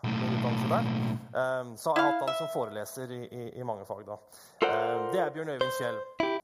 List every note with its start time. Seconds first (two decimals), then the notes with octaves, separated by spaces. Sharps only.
0.04 B1 A2
1.96 E4 F5
2.27 E5
4.62 F4 A4 A#4 C5 D5 F#5
5.61 C5
6.20 E4 G4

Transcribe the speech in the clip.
min utdannelse der. Så har jeg hatt han som foreleser i, i, i mange fag. da. Det er Bjørn Øyvind Fjell.